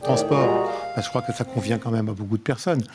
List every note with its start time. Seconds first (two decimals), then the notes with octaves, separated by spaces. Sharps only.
0.03 A2 D#3 G#4 D5 G5
0.31 A#2 G3 G#3 F#4 G#4 A#5
0.67 F5
1.43 C4